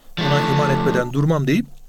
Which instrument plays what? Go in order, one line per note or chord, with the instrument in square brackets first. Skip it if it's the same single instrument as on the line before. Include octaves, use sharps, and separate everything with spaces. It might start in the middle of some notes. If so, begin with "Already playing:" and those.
[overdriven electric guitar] F3 A3 [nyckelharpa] D4